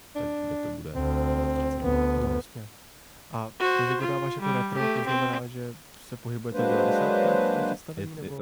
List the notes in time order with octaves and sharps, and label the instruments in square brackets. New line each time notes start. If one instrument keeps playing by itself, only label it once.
[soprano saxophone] D4
[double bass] D2 [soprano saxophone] C4
[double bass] D2 B3
[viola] F#4 C5
F4
G3
A3 G4
C4
[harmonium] F#3 G#3 A#3 D4 B4 C5